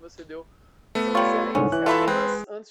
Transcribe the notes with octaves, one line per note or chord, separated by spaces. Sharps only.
A3 B3
G3 F4 C#5
C2 G#2 D3 C#4
E3 F#6
B2 A3 F4 A4 E5 B5
G#3 C4 B4